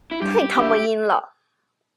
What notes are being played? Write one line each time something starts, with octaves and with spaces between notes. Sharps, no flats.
E4
G2 G4
D3 A3 E4 G4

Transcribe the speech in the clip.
：“太他妈阴了！”